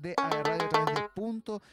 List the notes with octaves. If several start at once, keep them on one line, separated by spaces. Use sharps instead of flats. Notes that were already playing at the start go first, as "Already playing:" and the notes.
C#4
A3
A3
G#3
A3
A3
G#3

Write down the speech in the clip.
de AE Radio, a través de Punto